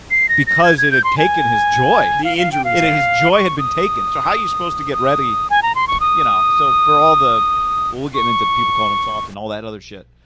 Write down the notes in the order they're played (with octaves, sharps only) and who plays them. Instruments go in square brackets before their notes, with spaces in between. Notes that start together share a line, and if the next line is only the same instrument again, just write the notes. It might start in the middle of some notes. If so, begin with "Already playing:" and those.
[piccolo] C7
A#6
A#6
G#6
G#6
G6
C6
G#5
F5
F5
G5
F5
C#6
D#6
D#6
G#5
A#5
C6
C#6
D#6
C#6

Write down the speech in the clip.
because it had taken his joy. The injuries. it, his joy had been taken. So how are you supposed to get ready? You know. So for all the, well, we're getting into people calling him soft and all that other shit.